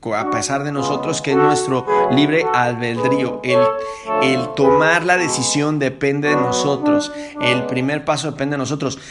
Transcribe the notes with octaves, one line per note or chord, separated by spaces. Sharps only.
D4 F#4
C#3 G#3 B3 F4 G#4
F#4 A4
C#3 F#3 A3 G#4 B4
F#4 A4
D3 G#3 B3 G#4 B4
A4 C#5
D3 F3 A3 A4 C#5
G#4 B4
B2 G#3 B3 F#4 A4
B2 F#3 B3 D4 F#4
D4
C#3 G#3 B3 D4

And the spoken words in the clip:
a pesar de nosotros, que es nuestro libre albedrío. El, el tomar la decisión depende de nosotros. El primer paso depende de nosotros.